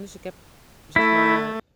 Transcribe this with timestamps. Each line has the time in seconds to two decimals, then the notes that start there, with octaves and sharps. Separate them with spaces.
0.96 A3 E4